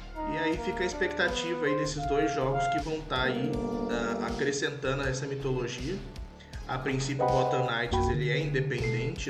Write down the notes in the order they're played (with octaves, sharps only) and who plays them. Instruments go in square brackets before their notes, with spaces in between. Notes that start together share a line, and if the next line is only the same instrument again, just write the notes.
[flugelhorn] D#4
A#3
D4
B3
C5
F5
F5
[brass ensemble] G1 A#3
[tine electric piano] B4 C5 D#5 F#5 G5 B5
A#1 F#2 A#3 F#4 G5 B5
D3
B2 A4 C7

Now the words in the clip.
E aí fica a expectativa aí desses dois jogos que vão estar tá aí uh, acrescentando essa mitologia. A princípio, Gotham Knights ele é independente